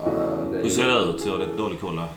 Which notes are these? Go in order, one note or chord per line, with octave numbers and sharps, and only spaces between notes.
E2 C#3 E3 A3 C#4 F#4
G#4
A4